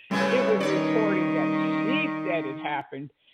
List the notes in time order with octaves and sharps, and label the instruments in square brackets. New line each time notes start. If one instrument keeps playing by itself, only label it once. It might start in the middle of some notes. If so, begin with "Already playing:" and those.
[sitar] A2 C3 A3 [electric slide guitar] G3 C#4 B4
[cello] D#3 [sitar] C#5 D5